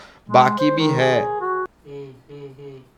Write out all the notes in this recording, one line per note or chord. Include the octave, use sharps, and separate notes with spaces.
G#3
C5
D#3
G#4
F#4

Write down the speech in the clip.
हूँ। बाकी भी है। हम्म, हम्म, हम्म।